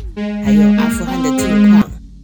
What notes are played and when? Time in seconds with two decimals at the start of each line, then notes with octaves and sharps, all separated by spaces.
0.16 G#3
0.46 G#3
0.77 A#3
1.07 C4
1.37 G#3